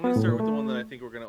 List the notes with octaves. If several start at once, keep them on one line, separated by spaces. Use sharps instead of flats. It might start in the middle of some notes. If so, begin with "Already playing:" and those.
B3
A2
A#2
A3